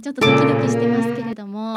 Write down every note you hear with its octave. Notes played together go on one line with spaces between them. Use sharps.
A#2 C#3 G#3 A4 D6
A#3